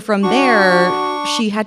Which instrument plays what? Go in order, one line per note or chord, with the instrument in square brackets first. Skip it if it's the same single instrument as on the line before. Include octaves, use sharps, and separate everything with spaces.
[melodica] D4 C#6 [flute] F#4